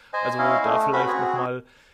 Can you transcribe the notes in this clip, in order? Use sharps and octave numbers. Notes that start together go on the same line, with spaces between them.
C5 D#5 G#5
C#4 E4 D#5 F5
A3
C#4 F#4 B4 B5
C4 F#4 G#4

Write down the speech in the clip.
Also da vielleicht noch mal